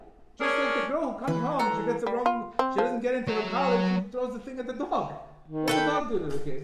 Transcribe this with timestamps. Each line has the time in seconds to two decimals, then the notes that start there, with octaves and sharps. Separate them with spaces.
0.40 C#4 D4 G#4 A#4 C#5
1.28 E3 B4
1.59 A4 A#5 F#6
2.07 G3
2.26 F4
2.59 C4
2.78 F3
3.28 F#3 C#5
5.48 D#3
5.68 A4 B4 G5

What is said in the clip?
Just like the girl who comes home, she gets the wrong, she doesn't get into her college, she throws the thing at the dog. What did the dog do to the kid?